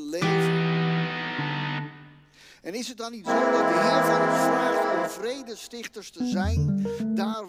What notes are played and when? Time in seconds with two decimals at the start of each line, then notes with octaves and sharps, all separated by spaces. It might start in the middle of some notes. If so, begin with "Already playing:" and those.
0.22 E3 B3 D#4 G4
1.39 D3
3.27 E3 G#3 A#3 C4 E4
6.20 B3
6.32 G3
6.44 E2
6.57 D3
6.69 G3
6.85 A#4
7.00 A3